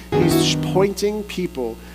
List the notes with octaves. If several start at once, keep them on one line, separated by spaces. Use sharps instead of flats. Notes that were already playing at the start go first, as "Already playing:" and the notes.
F#2 D#3 G3 B3 D4 F#4 G#4
F4 G4
E4 F#4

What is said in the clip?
he's pointing people